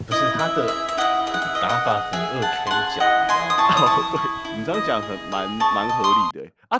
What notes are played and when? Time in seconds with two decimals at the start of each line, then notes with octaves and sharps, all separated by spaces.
0.11 E4 D#5
0.39 E4 E5
0.68 G#4 E5
0.88 E5
0.97 E4 D#5 F#5
1.27 G#4 E5
1.34 F#5
1.42 E5
1.55 D#5
1.69 D#5 F#5
1.85 G#4
2.13 G#4 E5 G#5
2.42 G#4 F#5 A5
2.67 C6
2.71 G#4 F#5 A5
3.00 E4 D#5 F#5
3.29 D#5 G#5 C6
3.50 D#6
3.58 E4 A5 C#6
3.77 D#6
3.86 E4 A5 C#6
4.16 E4
4.45 E4
4.74 D#5
5.03 G#4
5.32 G#4
5.60 D#5 A5 C#6
5.89 D#5
6.04 C6 D#6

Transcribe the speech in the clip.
不是他的 他的打法很二 K 脚，你知道吗？哦，对你这样讲很蛮蛮合理的欸啊。